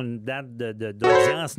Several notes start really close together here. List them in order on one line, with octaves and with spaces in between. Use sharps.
F#4 A4 C#5 B5 C5